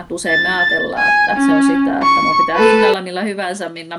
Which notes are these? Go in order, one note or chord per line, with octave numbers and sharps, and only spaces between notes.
A6
G#5
C#4
C#6
A4 B4